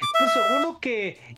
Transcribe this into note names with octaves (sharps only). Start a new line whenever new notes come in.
D6
E5
E5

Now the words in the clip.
pues uno que